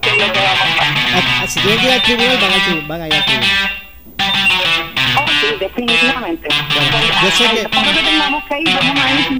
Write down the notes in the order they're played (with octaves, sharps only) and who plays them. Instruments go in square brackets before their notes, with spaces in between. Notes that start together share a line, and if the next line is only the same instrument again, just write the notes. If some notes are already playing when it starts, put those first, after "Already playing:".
[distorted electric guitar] B2
A2
B2
C3
B2
C3
E3
D3
B2
B2
C3
B2
B2
E3
F#3
G3
A3
G3
F#3
E3
G3
G3
A3
G3
G3
G3
F#3
E3
C3
B2
D3
E3
D3
D3
D3
D3
E3
G3
F#3
E3
F#3
A3
A3
G3
A3
G3
F#3
E3
C3
D3
E3